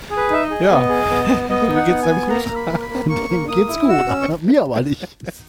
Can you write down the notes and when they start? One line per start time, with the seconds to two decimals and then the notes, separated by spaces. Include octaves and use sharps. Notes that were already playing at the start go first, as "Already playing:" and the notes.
0.10 G#4
0.17 B4
0.30 D#4 E5
0.43 D#5
0.50 G#4
0.70 B3
0.89 G#4
1.10 B3
1.30 B3
1.49 B3 D#5
1.69 D#4
1.76 F#5
1.89 B3
2.02 G#5
2.09 B3
2.29 A#3 A#5
2.49 A#3
2.56 B5
2.69 A#3
2.82 B5
2.89 A#3
3.09 A#3 C#6
3.29 A#3
3.48 A#3 D#6
3.69 E4
3.88 F#4 E6
4.08 C#4
4.21 C#6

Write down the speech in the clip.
Ja, wie geht's deinem Kühlschrank? Dem geht's gut, mir aber nicht.